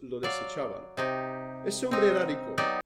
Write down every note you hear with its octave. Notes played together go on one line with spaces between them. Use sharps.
F#3 D5 F5
C3 D#4 G4
C4 D#4
F#3 B3 D#4 G4 D5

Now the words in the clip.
lo desechaban. Ese hombre era rico.